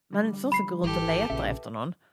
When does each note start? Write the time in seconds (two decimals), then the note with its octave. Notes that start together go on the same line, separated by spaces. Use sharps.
0.13 D3 G3
0.52 B5 C7
0.84 G#1 E3 G4 A4
1.30 A#1 C#3 B4 E5